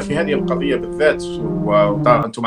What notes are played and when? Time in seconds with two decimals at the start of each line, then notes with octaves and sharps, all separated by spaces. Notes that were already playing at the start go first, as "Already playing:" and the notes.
Already playing: G3
0.33 F3
1.36 D#3
1.89 D3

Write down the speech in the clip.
في هذه القضية بالذات وأنتم